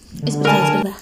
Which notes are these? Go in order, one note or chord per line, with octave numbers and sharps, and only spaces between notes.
D3
A#4 G#5 A5
D3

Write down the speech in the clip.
Es verdad, es verdad.